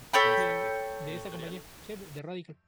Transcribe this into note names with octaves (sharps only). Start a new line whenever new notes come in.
A4 C#5 G5 B5